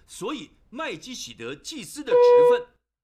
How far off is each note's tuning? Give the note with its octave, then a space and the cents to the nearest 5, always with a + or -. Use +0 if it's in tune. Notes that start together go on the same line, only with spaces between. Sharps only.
B4 -20